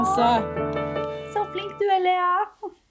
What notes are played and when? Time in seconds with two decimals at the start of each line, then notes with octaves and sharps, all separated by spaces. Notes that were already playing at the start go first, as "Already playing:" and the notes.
Already playing: E2 D3 A3
0.17 E2 B4 E5
0.37 A4 D5
0.56 D3 A3 A4 D5
0.76 A4 D5
0.96 A4 D5